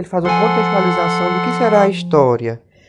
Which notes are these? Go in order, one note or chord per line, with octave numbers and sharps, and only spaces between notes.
F3 A4 F#5 G#5 C6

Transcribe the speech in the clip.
ele faz uma contextualização do que será a história.